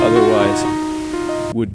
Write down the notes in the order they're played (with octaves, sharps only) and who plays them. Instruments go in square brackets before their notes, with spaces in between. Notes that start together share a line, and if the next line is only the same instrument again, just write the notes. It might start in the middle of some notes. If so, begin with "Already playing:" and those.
Already playing: [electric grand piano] D#4 F4
F#4
D#4
D#4
F4
D#5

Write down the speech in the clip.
otherwise would